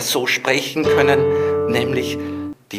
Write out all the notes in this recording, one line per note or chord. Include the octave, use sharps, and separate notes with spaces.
F#2 D3 A4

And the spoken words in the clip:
so sprechen können, nämlich die